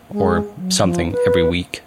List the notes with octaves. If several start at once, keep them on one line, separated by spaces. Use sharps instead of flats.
G#3
F#3
F3
B4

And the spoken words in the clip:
or something every week.